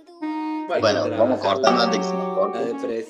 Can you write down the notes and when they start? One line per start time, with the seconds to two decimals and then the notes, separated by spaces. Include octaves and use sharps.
0.22 D#4
0.79 G#2
1.67 F#3 F#4 G4
2.71 C#4